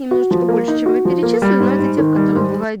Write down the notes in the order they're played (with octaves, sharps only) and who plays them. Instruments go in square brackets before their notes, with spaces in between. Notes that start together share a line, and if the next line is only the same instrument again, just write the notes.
[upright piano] F#4
F3
A#3
D#4
F#4
F3
A#3
G3
G#2
G#2
D#3
G3
G#2